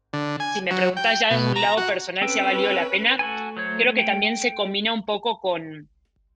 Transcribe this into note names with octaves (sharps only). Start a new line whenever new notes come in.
D3
G#5
F#3
G5
B2
A#5
F#4
C4 C#4 A4 B4 G5
A3 F#4 A4 G#5
F#3 C5 C#5
G5